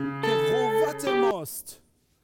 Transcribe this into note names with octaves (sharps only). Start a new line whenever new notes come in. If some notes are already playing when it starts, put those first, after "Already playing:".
Already playing: C#3
A4
G4